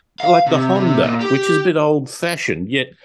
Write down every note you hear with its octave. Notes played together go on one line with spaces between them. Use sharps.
F5
C3
C3
A#2
G4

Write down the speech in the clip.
like the Honda, which is a bit old fashioned, yet